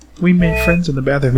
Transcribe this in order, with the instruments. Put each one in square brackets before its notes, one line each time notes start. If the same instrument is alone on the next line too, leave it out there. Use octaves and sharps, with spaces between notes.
[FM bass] F1 [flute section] A4 E5
[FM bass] B1 [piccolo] D#7